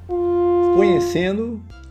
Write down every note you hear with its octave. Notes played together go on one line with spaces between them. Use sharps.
F4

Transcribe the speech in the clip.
Conhecendo